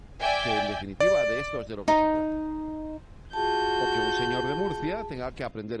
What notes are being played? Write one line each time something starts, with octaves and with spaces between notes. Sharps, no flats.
D5 E5 G5 G#5
D5
D#4
F4 F#4 G#4 A5 G6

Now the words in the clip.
que en definitiva de esto es de lo que se trata. O que un señor de Murcia tenga que aprender